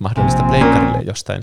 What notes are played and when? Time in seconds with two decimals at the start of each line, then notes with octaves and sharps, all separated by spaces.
0.17 A#1 C3 C4 G#5
0.61 A#2 C#4 A#4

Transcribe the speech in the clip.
mahdollista pleikkarille jostain